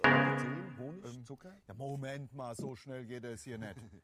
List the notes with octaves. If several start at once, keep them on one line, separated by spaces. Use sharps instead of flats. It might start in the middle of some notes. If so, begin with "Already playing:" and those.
C#3 G#3 B3 A#4 C5